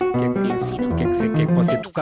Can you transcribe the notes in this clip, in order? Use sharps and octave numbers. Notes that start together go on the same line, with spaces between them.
F#4
B2
G3
F#4
B1
B3
E2
F4
A3
D#3
F3
E5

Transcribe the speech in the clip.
que é que, ensinam. Que é que, que, é que pode Sem ser dúvida.